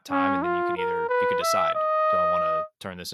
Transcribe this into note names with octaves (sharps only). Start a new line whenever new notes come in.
C#4
F4
A#4
B4
E5
D#5